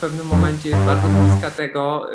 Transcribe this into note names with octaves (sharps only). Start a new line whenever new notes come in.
F2
G2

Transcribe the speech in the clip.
pewnym momencie jest bardzo bliska tego,